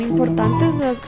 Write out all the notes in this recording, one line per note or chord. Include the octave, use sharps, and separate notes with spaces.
E3
E3
B2 C6
B5
B2
C6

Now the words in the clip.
importantes, las